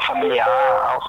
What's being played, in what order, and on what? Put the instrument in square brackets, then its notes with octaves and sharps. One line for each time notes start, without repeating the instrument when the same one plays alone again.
[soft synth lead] F5
A4
B4
G#5
C5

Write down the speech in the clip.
familiar, aos